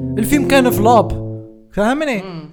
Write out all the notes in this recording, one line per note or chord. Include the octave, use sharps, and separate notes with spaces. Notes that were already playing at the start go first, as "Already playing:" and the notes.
Already playing: E2 C3
F3
A2